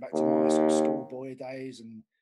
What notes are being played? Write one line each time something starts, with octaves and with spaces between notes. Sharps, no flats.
D#2